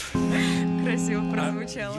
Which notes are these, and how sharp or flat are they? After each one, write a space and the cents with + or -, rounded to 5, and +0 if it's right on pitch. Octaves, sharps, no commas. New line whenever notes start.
F3 -10 G#3 +0 C4 -15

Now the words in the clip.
Красиво прозвучало.